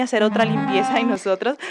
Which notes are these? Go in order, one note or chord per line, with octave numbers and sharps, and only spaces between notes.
A3
G#3
D#3
C#4
C4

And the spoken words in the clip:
a hacer otra limpieza en nosotros,